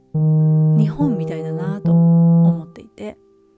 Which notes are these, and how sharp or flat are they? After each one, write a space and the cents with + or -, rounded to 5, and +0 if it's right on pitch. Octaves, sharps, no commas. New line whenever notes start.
D#3 +0
D#3 +45
E3 +30